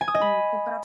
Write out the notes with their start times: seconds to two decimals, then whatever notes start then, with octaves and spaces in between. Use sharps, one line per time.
0.01 G#5
0.08 D#6
0.15 D#5
0.21 B5